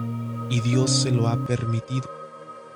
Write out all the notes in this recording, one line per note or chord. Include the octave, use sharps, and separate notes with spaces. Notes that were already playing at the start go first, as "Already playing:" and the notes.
Already playing: A#2 A#3
D4
C3 C4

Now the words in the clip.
y Dios se lo ha permitido.